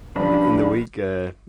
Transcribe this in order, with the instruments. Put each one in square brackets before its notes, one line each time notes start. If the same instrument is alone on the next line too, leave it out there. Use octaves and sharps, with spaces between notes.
[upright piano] B1 C#3 F3 [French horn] G2 [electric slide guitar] D4 [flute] B5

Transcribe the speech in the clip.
in the week, uh,